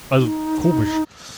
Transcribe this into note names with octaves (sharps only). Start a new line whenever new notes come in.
D#4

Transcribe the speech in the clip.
Also komisch.